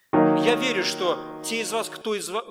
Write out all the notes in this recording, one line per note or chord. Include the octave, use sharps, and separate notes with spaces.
D#3 F#3 A#3 D#4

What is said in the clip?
Я верю, что те из вас, кто, из,